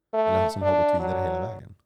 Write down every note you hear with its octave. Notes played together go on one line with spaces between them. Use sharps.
A3
D4
F#3